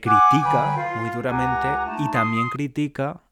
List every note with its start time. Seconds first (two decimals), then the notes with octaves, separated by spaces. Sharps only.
0.07 F#5 G#5 D6
0.42 D3 F#3 B4 G5 G#5 B5
0.77 F4 F5
1.29 C#2 G4 F#5 G#5 A#5
1.86 A3 D#4 A5
2.14 C6 D#6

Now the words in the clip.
critica muy duramente y también critica